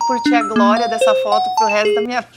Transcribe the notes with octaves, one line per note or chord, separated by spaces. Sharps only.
A#5
D4
E6
A#3
F5
C5
F#5
A5
E7
G#4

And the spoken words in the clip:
curtir a glória dessa foto para o resto da minha